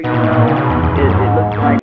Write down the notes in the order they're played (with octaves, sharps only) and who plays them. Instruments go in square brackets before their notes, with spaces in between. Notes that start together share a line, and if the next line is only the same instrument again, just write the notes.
[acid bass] B2 [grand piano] B3 D#4
[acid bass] A#2
G#2
A#2
C#3
B2
E2
E2
F#2
G#2
G#2
[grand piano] A#3 C#4